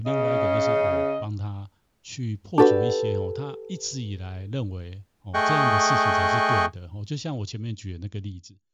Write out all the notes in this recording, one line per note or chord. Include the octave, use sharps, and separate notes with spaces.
C#3 D#5
D4 F#4 G4 A4 B4
A3 G#4 D#5 G5 C#6 F#6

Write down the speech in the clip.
另外一个就是我帮他去破除一些哦，他一直以来认为哦这样的事情才是对的哦。就像我前面举的那个例子